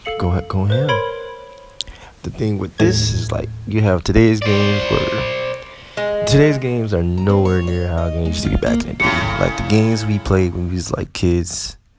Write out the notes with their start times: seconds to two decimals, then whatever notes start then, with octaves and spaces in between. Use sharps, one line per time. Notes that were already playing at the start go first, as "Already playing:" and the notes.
0.05 A4 F5 C#7 F#7
0.70 B4 C5
0.88 A#4 C#5 B5 C6 G#6 D7
2.78 D#2 A2 G#6
4.42 C5 D5
5.97 G#3
7.17 A#5
7.29 C4
7.45 C#5
7.67 C#5
7.98 D#5
8.25 G#3
8.45 F4
8.66 A#3
9.00 A2 C#3 C#7